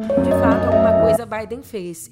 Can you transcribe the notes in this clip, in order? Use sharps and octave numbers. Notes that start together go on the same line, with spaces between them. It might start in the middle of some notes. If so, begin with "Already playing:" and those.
Already playing: A3
C#5
F#2
D#5
F#2
D#5
A3 E5
E3